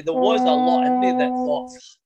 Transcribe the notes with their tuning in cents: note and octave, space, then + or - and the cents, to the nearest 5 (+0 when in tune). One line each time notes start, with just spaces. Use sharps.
B3 +35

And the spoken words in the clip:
There was a lot in me that thought,